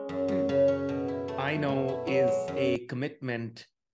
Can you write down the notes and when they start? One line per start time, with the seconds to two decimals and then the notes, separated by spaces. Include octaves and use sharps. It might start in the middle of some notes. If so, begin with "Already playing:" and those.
Already playing: G#3 C#4
0.09 F#2
0.28 F#2
0.49 C#3
0.68 C#4
0.89 B2
1.08 E4
1.28 A3
1.48 A3
1.68 B2
1.88 E4
2.07 F#3
2.28 G#3
2.48 F#2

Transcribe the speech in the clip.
Mm. I hmm. know is a commitment